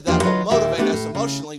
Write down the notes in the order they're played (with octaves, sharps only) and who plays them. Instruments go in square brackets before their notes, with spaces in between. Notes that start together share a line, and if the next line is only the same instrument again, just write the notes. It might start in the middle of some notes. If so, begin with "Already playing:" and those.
[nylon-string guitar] E2 F3 A#3 D4 F4 G4
F#3 F4 B4 C#5 D#5
D#2 A#2 D#3 G4 E5
A3 B3 D4 F4 G4
A2
C#3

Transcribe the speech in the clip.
that will motivate us emotionally.